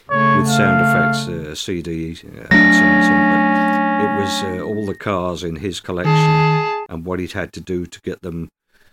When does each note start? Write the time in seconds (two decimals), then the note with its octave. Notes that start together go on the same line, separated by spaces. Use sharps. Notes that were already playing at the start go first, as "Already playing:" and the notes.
0.10 C#3 A3 C#5
0.48 F5
2.51 F#3 A3 C#4 D4 A#6
6.05 D#3 G#4 A5